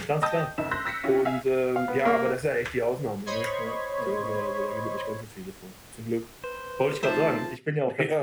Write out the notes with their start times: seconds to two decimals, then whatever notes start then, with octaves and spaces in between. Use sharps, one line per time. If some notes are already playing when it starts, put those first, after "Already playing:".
0.22 D#5 G5 A5 D#6 G6
0.58 F#1 F2 D#4 E5 E7
0.71 C6 E6 F#6 G6 A#6 B6
0.85 E6 A#6 B6 C#7
1.04 C#4 E4 F4 G4
1.25 E5 F5 G#5
1.76 F5
1.88 B3
2.05 A#3
3.26 C5 C#5 D#5 B5 C6 G#6
6.44 B4 C5
7.03 F3 A3 D#4 C5 E5 A5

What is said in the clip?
Ganz klar. Und ähm, ja, aber das ist ja echt die Ausnahme. Ne? Ja, ja, also, da gibt es nicht ganz so viele von. Zum Glück. Wollte ich gerade sagen. Ich bin ja auch ganz ja.